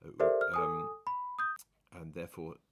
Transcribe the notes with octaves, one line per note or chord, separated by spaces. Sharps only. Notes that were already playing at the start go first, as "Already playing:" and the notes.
G4 A4 A#4 C5 D5 E5
F6
A4 G#5 D#6
B5
D#6 G6